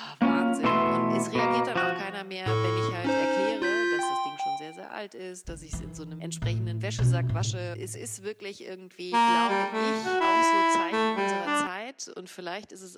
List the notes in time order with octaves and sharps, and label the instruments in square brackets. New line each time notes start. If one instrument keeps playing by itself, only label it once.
[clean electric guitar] A#3 C#4 F4
B2 E3 A3 B3 E5 C6
B2 A#3
F3 F#4
[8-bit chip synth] A2 A4 C#6
C#4 D#4 C5
F4 G6 B6
G5 C6
G5
[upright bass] D3
E3
A2
B2 C#4
A2
[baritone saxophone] A#3
G3
A3
F#4
E4
A3
G3
D4